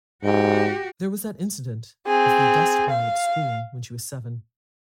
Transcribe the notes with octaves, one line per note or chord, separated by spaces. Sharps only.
G#2 F#4 G4
C4 G#4
F5